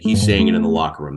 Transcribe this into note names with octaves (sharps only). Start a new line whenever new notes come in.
A3
G2
G#2
E2
A3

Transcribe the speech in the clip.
He's saying it in the locker room.